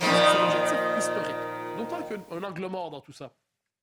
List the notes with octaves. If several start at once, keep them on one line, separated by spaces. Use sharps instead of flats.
A#2 D#3 F3